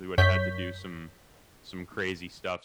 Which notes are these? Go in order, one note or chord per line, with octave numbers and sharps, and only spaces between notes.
F#2 C#5 G6 B6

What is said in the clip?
we would have had to do some some crazy stuff.